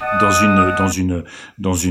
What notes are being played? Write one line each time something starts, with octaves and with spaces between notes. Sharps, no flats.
D#5 F#5 A5 D#6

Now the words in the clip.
dans une